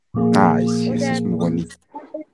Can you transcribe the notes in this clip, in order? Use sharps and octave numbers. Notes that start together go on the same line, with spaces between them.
A#2 F3 A#3 G#4